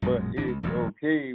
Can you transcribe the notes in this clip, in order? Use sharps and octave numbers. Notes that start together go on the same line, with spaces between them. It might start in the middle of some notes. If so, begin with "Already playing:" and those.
A#1 F#2 B2 G#3
D1 G1 E3 D4
C#2
E1 A1 F2 F#3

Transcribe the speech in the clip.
But it's okay.